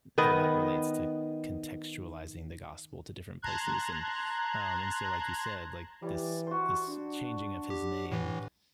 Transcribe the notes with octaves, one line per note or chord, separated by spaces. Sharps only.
D#3 B3 D#5
A5 A#5 C6 F#6 G#6
E3 G3 D5
F#4 C5
D4
G4
A2 E3